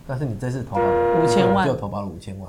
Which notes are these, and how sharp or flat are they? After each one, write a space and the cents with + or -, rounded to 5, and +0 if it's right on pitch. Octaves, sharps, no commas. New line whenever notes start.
F4 +0 A#4 +30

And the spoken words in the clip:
但是你这次投保的五千万，就投保了五千万。